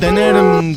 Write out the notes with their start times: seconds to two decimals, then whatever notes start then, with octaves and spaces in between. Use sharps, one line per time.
0.06 G#4
0.15 B4
0.25 F#4
0.33 G#4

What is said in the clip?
tener, mm,